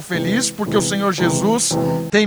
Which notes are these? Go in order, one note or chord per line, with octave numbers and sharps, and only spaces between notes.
E2 C3 E3 G#3
E2 C3 E3 G#3
E2 C3 E3 G#3
E2 C3 E3 G#3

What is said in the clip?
feliz, porque o Senhor Jesus tem